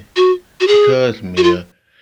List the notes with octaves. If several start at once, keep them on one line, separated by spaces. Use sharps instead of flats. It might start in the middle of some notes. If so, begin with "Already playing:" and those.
F#4
F#4
G#4
F#4
F4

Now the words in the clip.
because Mia